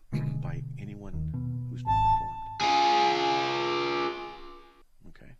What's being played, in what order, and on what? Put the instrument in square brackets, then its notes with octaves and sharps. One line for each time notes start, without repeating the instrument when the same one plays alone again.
[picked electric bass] B2 D3 G#3
D#2
B2
[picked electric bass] G#1 [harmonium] A5
[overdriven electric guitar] F4 G#4